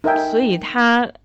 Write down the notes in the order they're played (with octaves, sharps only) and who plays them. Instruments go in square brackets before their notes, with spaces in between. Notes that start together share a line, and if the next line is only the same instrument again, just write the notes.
[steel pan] D#4 A#4 E5 G5 G#5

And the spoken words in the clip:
所以他